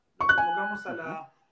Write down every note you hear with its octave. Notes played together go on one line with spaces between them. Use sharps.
C#6
F#6
G#5